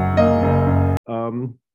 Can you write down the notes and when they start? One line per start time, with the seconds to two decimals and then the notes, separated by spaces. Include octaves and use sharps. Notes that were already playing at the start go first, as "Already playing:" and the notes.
Already playing: F#1 F#2 F#3 F#5
0.17 A#3 D#5
0.42 F#1
0.67 F#2